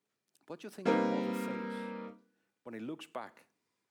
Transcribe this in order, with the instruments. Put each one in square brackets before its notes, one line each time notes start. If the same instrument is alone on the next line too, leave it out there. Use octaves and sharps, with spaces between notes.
[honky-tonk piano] G3 A#3 C4 D#4 A#4 B4